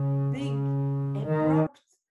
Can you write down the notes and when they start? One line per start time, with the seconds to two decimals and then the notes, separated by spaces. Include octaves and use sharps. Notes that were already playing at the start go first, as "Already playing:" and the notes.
Already playing: C#3
0.38 C#3
1.26 D#3